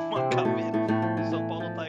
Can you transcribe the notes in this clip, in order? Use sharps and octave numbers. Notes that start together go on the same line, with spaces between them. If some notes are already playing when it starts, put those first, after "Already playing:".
Already playing: E3 D4 E4
C3 C4
B2 B3
A2 A3
A2 A3
A2 A3
F3
E3
E3
F3